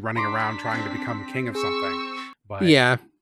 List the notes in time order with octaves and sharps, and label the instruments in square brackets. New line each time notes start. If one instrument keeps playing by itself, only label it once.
[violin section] D4 B6 [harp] A#5 C6 D6
[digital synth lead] C4
[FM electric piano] G#4 [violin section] C#6 E6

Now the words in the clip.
running around trying to become king of something. But yeah,